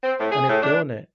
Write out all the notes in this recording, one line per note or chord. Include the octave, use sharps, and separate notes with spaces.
C4
A2
G#4
A2
D4